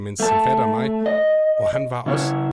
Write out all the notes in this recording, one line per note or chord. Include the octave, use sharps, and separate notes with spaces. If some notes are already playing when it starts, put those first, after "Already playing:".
A3 A5
D#5
C#3 C#4 E4